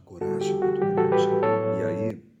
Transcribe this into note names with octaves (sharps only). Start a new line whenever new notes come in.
D3 G3 B3 E4 F#4 A4
G4
F#4
A2 E3 G3 G4
F#4 A4
G4 B4
A2 F#3 B3 E4 A4 C#5